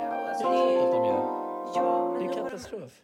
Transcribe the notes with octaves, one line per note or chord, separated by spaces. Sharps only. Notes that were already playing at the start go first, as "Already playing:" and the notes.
Already playing: A#3 C#4 D#4
G5
G5
G3 C4 F4 G#5
G#5
A5
B5
G3 B3 D#4
F3 A#3 C#4